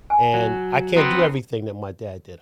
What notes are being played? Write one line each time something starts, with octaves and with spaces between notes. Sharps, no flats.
G#5
F#3
B3 C4 A#5
D#4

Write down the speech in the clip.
and I can't do everything that my dad did.